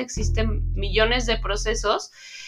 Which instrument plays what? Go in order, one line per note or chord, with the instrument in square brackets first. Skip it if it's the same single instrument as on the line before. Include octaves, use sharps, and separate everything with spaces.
[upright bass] E1 F4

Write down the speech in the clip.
existen millones de procesos